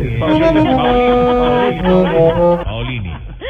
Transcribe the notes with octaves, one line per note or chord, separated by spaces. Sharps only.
D#4
E4
D#4
C4
B3
F#3
E3
F3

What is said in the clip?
Es Paolini. Paolini. Paolini, Paolini. Paolini.